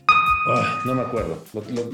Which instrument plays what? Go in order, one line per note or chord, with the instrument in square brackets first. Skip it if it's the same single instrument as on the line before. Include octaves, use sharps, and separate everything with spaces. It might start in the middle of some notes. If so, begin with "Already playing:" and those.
[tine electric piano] D#6